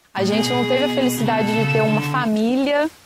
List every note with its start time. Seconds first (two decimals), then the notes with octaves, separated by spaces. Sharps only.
0.18 A2
0.31 B2 G#4
1.18 C#3
1.24 B2 A4
1.57 C#3
1.88 D3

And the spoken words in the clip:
A gente não teve a felicidade de ter uma família